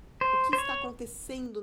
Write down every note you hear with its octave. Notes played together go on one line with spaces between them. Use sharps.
C5
C5
C#5